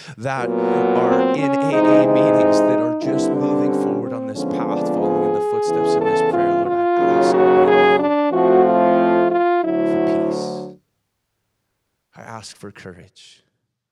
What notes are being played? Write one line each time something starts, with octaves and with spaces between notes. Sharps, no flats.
A#2 F#3 B3
C4
C#4
C3 E3 G#3 C4 D#4
D#4
G2 D3 G3 C4 E4
D4
C#4
C4
F2 D3 F3 G#3 B3 C#4
D4
G#4
E2 C#3 E3
A4
F4
F4
D#2 C#3 F#3
F#4
G#4
D4
A2 F3 A3 C4 F#4
F4
F4
D2 D3 F#3 E4